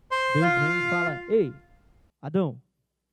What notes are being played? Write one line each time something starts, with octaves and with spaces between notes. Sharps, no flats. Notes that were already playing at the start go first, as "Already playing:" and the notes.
C5 C6
F4 F5